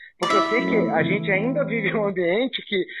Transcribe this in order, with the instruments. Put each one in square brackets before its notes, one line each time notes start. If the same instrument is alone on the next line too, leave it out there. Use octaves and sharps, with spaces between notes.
[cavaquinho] D5
[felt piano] E4 [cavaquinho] E5
[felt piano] A3
E3
C4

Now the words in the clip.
Porque eu sei que a uhum. gente ainda vive um ambiente que